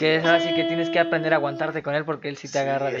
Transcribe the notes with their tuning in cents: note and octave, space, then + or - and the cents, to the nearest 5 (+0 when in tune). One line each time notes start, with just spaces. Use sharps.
E4 +15